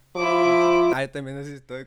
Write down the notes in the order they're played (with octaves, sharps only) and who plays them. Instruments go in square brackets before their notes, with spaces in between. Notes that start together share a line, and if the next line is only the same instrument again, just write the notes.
[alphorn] F3 [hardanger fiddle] E4 D6